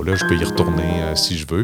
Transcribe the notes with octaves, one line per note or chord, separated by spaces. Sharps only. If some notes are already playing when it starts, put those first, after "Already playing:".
G#6
F3 G6
G#2
F3
D#3
G3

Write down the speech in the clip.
Là. Je peux y retourner si je veux.